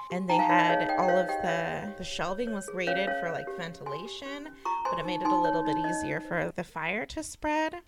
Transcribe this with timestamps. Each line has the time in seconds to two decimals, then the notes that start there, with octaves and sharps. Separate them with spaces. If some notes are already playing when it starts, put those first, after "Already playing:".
Already playing: G#5 C6
0.10 G4
0.29 D#4 G5 A#5
0.39 F5 G#5
0.49 D#4 C#5 F5
0.59 D#5
0.69 G#4 C#5 F5
0.89 C#5 D#5 G5
1.02 G5
1.08 C5 C#5 F5
1.28 G4 D#5 G5
1.48 G4 C#5 F5
1.68 G4
1.88 G4
2.08 C#5
2.28 C#5
2.47 C#5
2.68 G#4
2.87 C#4 C#5 F5
3.07 C#4 C#5 F5
3.27 C#4
3.47 G4
3.66 G4
3.86 G4 G#5 C6
4.06 G4
4.26 C#4
4.45 C#4
4.65 F4 A#5 C#6
4.85 C5 G#5 C6
5.05 D#4
5.25 D#4 G#5 C6
5.45 C#5
5.65 D#4
5.84 C#4 D#5
6.04 C#4
6.24 C5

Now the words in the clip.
And they had all of the the shelving was graded for like ventilation but it made it a little bit easier for the fire to spread.